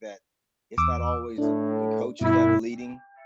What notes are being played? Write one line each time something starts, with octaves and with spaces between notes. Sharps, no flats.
E2 D6 E6
A2 D4
G2 B2 E4